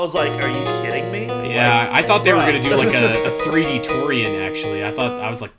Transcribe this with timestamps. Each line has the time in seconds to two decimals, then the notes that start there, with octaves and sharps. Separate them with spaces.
0.16 A#2 D#4 F#4
0.41 D#4 F#4
0.54 F#3
0.66 F4 G#4
0.91 A#2
1.29 B3
1.66 B3
2.02 A#2
2.40 D#3 F#4 A#4
2.65 G#4 B4
2.78 D#3
2.89 A#4 C#5
3.14 D#3 A#4 C#5
3.39 B4 D#5
3.52 D#3
3.64 C#5 F5
3.89 D#3 B4 D#5
4.25 D#3
4.64 D#3
5.00 B3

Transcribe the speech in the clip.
was like, "Are you kidding me?" Yeah, I thought they were gonna do like a, a 3D Tourian. Actually, I thought I was like,